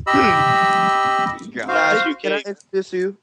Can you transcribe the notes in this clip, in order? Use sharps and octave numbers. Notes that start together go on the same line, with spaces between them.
G4 D#5 B5 E6
F#4 C5 F5